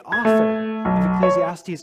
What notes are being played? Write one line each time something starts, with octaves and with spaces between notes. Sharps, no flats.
G#6
A3
B1
C#5